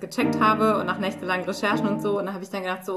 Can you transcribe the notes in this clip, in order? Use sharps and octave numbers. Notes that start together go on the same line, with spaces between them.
G2 D#3 A#3
F2 D#3 A3